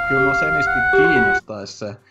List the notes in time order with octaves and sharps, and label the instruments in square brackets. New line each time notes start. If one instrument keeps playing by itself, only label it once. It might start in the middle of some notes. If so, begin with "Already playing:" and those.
Already playing: [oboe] F5
[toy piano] G4
[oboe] F#5
[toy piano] G4
F#4
F4